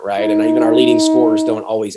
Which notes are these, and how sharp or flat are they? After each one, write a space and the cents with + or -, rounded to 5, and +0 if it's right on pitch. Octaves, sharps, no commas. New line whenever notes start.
D#4 +30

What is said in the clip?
right? And even our leading scorers don't always